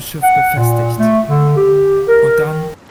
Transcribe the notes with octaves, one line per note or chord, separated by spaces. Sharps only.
F#5
A#2
A3
D3
G4
A#4
D#3